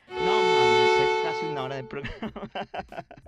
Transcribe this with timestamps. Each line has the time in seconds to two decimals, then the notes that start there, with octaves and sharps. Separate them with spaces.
0.12 F#4 A4